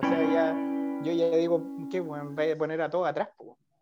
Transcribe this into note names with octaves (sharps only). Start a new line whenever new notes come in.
C#4 E4 B4 D5 G5